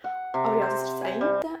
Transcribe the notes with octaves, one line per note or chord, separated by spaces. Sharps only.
F#5
C3
C4
G#5
G3